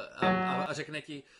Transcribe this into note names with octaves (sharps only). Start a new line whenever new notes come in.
F#3